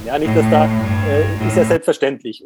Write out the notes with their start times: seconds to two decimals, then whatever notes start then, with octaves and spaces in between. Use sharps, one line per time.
0.24 A2
0.81 G2
1.37 A2